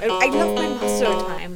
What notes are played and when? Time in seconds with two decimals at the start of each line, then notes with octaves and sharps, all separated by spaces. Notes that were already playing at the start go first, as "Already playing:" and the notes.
0.09 F#3
0.33 G#2
0.57 B3
0.82 G#2
1.05 F#3